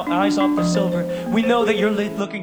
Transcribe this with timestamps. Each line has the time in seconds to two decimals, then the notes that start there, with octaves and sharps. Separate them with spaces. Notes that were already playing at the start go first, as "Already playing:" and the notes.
0.07 D4
0.23 D4
0.40 D4
0.57 F3
0.75 C5
0.92 C5
1.09 C5
1.26 A#3
1.43 C5
1.61 G#4
1.78 C5
1.95 G#4